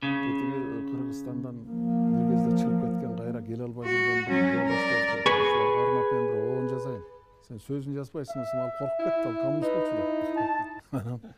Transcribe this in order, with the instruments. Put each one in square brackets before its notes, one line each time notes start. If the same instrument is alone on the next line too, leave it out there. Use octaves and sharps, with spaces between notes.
[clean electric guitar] C#3
[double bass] F3 A#3
[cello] F#4
F#3 C#4
A#4 D5
[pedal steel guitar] G#4 B4 C#6
[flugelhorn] E5
[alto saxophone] E4
[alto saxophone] D#4 [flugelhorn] B4
[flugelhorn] E4
A5